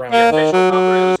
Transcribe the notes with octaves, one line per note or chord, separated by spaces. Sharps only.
A#3
D#3
F#3
F#3